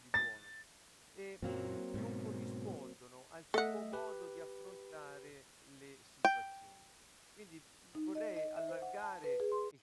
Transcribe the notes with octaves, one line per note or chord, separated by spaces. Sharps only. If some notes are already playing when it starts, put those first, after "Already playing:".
A6
F#2 A#2 F#3 A#3 C4
G#2 B2
A3 A4 D#5 E5 F#5
G4 B4
G5
D#4
D#5
D#5
E5
C5
F#5
A5
B4
G#4
C6